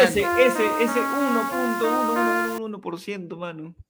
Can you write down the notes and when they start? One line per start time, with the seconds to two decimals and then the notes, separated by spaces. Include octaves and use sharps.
0.23 F4
0.55 D#4
0.87 C#4
1.19 C#4
1.51 F4
1.83 D#4
2.16 F4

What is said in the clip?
Y ese, ese, ese 1.1111%, mano.